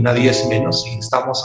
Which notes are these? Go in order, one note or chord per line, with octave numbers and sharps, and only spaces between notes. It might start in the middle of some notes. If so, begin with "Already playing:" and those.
E4 G#4 C5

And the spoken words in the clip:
nadie es menos y estamos